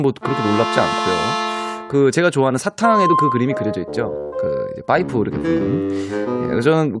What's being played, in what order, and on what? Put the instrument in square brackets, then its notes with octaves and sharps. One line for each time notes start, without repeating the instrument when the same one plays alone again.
[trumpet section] A3 F4
[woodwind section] C6
G#3
D2
C5
[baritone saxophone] C#2
D2
E3
G2
G#2
B2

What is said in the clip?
뭐 그렇게 놀랍지 않고요. 그 제가 좋아하는 사탕에도 그 그림이 그려져 있죠. 그 이제 파이프 이렇게 부는. 예. 저는